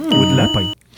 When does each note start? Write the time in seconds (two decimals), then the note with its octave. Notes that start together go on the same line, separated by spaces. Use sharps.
0.11 D#4 F#7